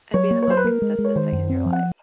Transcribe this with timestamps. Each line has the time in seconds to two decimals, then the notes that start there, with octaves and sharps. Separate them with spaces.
0.14 F#3 C#5
0.31 A#3
0.42 C#5
0.48 F#3 C5
0.57 B4
0.64 A#3 A#4
0.82 G#3
0.98 G#3
1.05 C#5
1.16 D#3 C5
1.32 F#2
1.50 C4
1.66 F3
1.73 F#5